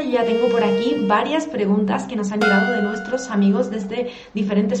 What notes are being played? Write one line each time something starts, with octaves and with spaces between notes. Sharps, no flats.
A#4
F5 F#5